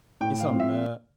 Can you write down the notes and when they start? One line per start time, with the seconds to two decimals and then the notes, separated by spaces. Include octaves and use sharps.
0.21 A2 G5
0.40 F5
0.50 F3 C4
0.60 E5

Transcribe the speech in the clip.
i samme